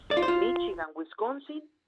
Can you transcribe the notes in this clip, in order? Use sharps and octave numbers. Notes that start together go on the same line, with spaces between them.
D5
F4
C5
F4